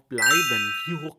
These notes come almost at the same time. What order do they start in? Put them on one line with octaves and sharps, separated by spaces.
B6 G6 F7 E6 D#7